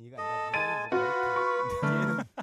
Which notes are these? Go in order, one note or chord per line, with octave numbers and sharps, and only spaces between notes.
A4 D#5
G#3 G#5 A6 D#7
F4 F#4 B4
C#6
D3 A3 A#4